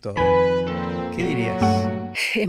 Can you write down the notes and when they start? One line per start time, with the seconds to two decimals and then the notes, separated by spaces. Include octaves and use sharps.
0.17 F2 D#3 B4 G#5 B5
0.68 A#2 A#3 C4 A4
1.19 A#2 F#3 F#4
1.61 G2 A3 F#5